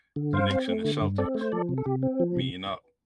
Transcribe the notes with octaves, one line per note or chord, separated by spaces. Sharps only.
D3
G2 C5 F5
C4
A3
D3
G2
C4 A4 D5
A3
C5
F3 A4 D5
C3
A4
C3 G4
C4
F3
C3